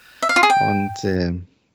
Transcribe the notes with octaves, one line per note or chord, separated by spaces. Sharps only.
E5
F5
F4
G#4
G5